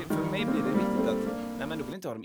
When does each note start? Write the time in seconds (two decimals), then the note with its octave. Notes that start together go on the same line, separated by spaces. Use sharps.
0.10 D#3 G3
0.39 A#3
0.48 C4
0.57 A#3
0.66 C4
0.74 G3 A#3
0.97 A3 C4
1.25 A#3 D4